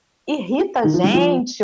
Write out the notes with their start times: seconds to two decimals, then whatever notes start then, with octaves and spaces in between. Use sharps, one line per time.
0.84 D#3
0.94 F3
1.04 G3
1.14 F3